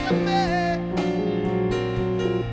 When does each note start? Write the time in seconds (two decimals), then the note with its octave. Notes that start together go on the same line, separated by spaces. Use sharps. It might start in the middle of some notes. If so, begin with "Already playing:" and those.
0.10 F3
0.91 F#3
1.18 G#3
1.44 F#3
1.71 F#3
1.98 F#3
2.25 F4